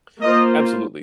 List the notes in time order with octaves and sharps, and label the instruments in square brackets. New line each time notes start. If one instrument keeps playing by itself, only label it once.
[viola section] A#3 F4 C5 [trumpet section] D#5